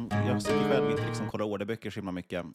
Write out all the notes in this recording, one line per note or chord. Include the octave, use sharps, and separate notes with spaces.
G#2 C#3
D3 G#3 D#4
A#2 D#3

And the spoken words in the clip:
Jag sitter själv inte liksom kollar orderböcker så himla mycket.